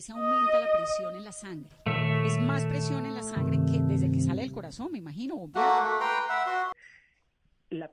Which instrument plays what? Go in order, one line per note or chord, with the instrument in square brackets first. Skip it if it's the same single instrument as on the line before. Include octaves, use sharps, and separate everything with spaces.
[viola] D#5
[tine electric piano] A#2 D#3 [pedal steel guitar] A3 C#5 E5
[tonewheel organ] G2 C3 [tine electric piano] D#3
[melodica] A3 A#3 F#4 F#5
A3
B4 G5 A#5 C6
E5 F#5
F#4 C6